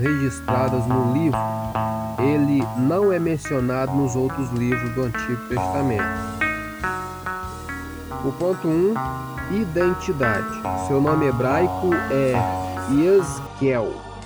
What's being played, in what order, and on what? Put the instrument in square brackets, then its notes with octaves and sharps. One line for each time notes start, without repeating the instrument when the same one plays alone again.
[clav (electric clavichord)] C#4
A2
A2
A2
A2
A2
A2
G#3
D#4
F#2
E3
D#4
A3
F#2
A3
D#4
F#3
F#3
C#4
C3
F#3
C3
C#4
F#3
A3
F#2
C#3
F#2
A3
F#2
F#3
C#3